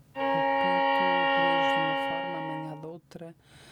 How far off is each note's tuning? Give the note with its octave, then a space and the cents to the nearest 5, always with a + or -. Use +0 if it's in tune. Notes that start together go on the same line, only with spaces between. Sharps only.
C#4 -15 A#4 +0